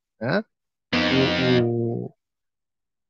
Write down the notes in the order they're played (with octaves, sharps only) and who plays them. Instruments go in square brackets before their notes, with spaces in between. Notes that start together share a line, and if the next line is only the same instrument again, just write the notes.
[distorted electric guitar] F2 [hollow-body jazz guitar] B3 D#4